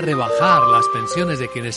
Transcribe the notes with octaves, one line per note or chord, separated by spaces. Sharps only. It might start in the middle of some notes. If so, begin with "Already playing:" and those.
Already playing: F4 A#6
D#6
A#4 D5
D6
C6
D6
G4
C5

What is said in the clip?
rebajar las pensiones de quienes